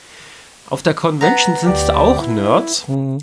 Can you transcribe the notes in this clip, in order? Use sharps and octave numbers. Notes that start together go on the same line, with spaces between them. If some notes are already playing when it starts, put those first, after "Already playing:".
B3 A#5
D2 G4 D5
E4